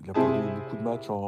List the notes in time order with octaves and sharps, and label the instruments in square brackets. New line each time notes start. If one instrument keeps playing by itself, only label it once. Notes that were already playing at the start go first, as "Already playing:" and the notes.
[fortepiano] C3 C4 E4 G#4 A5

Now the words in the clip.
il a perdu beaucoup de matchs en,